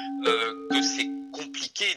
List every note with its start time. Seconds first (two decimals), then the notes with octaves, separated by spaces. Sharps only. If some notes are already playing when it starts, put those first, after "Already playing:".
Already playing: C#4
0.27 A4
0.70 C#4